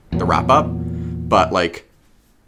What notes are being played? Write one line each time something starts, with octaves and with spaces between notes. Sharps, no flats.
E2 A#2 F#3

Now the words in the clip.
the wrap up. But like